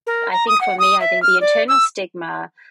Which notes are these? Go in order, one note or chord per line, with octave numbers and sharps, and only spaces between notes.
A#4
A#5
D#6
F#5
D#6
E5
F6
D5
E6